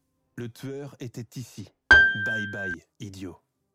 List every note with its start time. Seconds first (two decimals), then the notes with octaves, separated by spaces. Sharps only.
1.91 G6